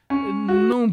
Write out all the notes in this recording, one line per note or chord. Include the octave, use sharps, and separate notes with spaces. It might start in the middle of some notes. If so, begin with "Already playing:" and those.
C#4
F#4